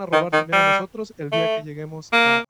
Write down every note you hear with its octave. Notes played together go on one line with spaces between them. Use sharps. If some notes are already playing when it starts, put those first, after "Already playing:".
D#3
D#3
G3
A3
A#3